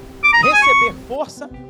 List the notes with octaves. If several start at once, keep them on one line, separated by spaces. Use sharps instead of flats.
D6
A#5
D#6
G#5
C#6